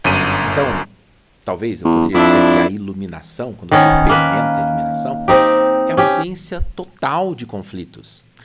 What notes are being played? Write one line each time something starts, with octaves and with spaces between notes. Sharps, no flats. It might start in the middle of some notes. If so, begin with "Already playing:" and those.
G1 F#2 D#7
E2
F2 D4 E4
D#3 B3 C#4
A#3 B4
C4 D#4 G4
C#4 G4